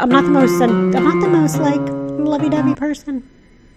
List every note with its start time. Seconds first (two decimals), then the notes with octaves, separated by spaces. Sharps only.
0.11 F3
0.40 F3
0.68 F#3
0.97 F3
1.25 D#3
1.54 C#3
2.39 C#3
2.57 C3